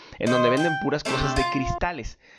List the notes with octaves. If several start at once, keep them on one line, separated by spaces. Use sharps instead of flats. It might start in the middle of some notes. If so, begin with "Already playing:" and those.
D#3 C5
G5
A3 C4 D4 G4
F4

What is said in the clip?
en donde venden puras cosas de cristales.